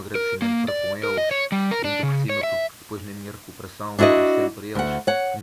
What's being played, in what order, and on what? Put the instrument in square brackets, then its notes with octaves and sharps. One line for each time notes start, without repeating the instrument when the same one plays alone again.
[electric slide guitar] A#4
A#3
D5
A#4
D#5
C#5
G3
A#4
D4
C#3
C#5
E5
[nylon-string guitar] D4 E4 F#4 D5 D#5
D2 F#5
C#5 F#5